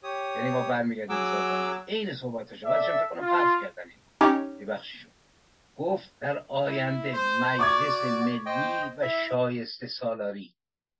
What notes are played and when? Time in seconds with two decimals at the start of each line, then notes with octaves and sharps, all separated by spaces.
0.03 G4 C#5 D#6
1.10 F#3 G#4 D6 E6
2.65 A4 D5 E5
3.20 F4
4.21 C#4 D#4 G4 C#5
6.67 E4
7.13 C5
7.59 F#4 D5 C#6 D6 G#6
8.46 C5 D#5 G5
9.02 E4 E5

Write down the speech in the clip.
یعنی ما برمیگردیم به سال پنجم. عین صحبتشه بعدش فکر کنم پخش کردن اینو یه بخشی شد. گفت در آینده مجلس ملی و شایسته سالاری.